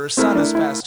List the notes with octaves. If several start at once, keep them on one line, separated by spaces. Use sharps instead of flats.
A3 C4 E4 A#4
D4
E4